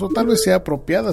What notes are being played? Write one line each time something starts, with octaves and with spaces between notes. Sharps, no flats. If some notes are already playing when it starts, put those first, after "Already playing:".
D#4
A4
B3
A4